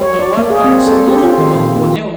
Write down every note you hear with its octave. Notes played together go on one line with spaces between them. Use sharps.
C#5
D5
A#3
G#4
C4
A4
G4
F4
D#3
A#2
A#3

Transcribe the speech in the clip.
mengeluarkan seluruh kemampuannya